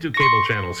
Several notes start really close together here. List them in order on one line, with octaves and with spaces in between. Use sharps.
A#6 C#6 C6 C#7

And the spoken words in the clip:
do cable channels